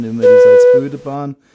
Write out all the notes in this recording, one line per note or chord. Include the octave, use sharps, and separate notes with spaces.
B4